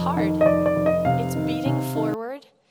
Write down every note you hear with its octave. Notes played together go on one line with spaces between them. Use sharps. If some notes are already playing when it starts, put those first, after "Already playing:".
Already playing: F1 F2
D#3
D#5
F1 D5
D5
F1
D#5
C3 F5
D#3
C3
D#3